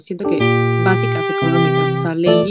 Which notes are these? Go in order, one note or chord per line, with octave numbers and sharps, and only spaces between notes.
D4 G4 A4
A#2 G4
C3 E3
E3 A3 A4 D5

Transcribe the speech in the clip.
siento que básicas económicas. O sea, leí